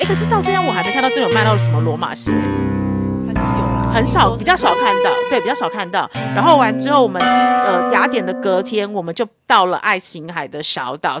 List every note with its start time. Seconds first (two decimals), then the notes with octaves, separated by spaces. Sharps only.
0.03 E2
0.46 F#4
0.85 A#4
1.31 A#2
2.26 D2 G2
2.43 C2
3.35 A#1
4.63 B4
6.15 C3 G3 A3
7.20 B3 C4 D5